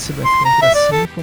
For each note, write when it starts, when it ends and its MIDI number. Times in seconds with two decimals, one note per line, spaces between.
0.25 0.43 84
0.45 0.60 82
0.62 0.73 76
0.75 0.88 74
0.92 1.03 69